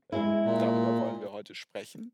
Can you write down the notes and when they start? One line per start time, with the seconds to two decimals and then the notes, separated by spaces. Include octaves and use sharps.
0.12 G#3 E4
0.45 A#2